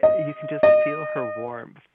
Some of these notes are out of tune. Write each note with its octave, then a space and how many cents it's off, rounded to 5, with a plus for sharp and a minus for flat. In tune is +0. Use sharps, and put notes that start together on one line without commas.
D#5 +0
D#5 -30